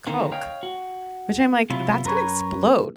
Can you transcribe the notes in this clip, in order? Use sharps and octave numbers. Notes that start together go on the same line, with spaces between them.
D3 D#3 A#3 C4
C#5 D#5 F5 G5
F#4
C3 F#3 E4 F4
F#2 A#4 B4 C#5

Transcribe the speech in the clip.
coke which i'm like that's to explode.